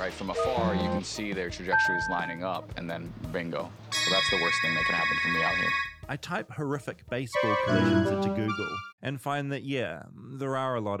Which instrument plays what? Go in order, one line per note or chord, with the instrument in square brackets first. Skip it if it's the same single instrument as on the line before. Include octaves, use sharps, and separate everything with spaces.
[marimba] A#4 E5 D#6
[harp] F2 [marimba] F#3
[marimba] G#3 [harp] C5
[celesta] A5 G6
[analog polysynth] C#6 G#6 A#6 B6 D#7
[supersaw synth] C5 D5 B5 C#6
G2 A#2 E4 F#6 G#6
G3
D6 F6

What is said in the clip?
Right from afar, you can see their trajectories lining up, and then bingo. So that's the worst thing that can happen for me out here. I type horrific baseball collisions into Google and find that, yeah, there are a lot